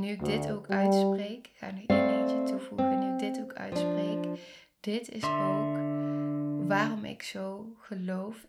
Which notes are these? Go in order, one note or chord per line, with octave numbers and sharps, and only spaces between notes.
D2
G3
A3 C4 D5 F5
C4
F3 D4
D3 E5 C6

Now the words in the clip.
nu ik dit ook uitspreek, ga ik nog één dingetje toevoegen. Nu ik dit ook uitspreek, dit is ook waarom ik zo geloof